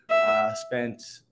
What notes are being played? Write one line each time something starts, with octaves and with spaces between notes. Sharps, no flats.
E5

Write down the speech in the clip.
Uh, spent